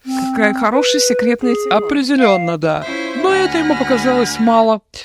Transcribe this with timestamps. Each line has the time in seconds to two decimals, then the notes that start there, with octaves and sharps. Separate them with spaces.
0.05 C4
0.71 B4
1.41 G#4
2.18 F5
2.82 C#4 E4 F4 C5 E5
3.30 D2 F#5 G#5 B5 F6 A#6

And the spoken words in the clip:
Какая хорошая секретная тема. Определенно, да. Но это ему показалось мало.